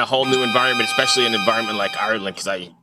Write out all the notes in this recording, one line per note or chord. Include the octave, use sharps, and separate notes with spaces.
G5 D#6